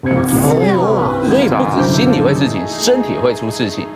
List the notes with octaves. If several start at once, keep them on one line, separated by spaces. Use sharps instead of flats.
C2 C4 C5 G#6 C#7
G#1 G#6
F#2 D3 F#3 C5 D6 G6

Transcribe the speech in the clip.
哦，所以不止心理会事情，身体也会出事情。